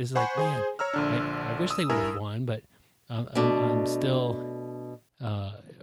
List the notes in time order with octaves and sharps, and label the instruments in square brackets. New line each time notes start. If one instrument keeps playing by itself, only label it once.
[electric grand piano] C5 F#5 G#5 B5 C#6
G#4 C5 G#5
C#5 A#5 E6 F6
A#1 D3 D4
D#6 E6
G2 E4 A#4 G#5 E6
[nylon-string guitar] B2 A3 D4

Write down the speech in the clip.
Is like man, I, I wish they would have won, but I'm I'm still uh,